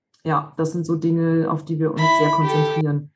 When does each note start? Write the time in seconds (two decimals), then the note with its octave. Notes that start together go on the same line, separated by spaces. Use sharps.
1.97 E4 B5
2.42 G4 A4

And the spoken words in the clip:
ja, das sind so Dinge, auf die wir uns sehr konzentrieren.